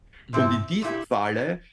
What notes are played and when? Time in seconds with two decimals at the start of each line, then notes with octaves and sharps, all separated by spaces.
0.33 C3 F3 C4 E4
0.82 A#2 A3 E4 G4